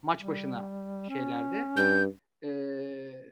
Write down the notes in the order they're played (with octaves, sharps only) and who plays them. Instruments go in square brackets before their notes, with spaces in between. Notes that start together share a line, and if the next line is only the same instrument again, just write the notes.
[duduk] G3
C#4
[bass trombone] G2 [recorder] G6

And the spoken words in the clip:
Maç başına şeylerde. Ee,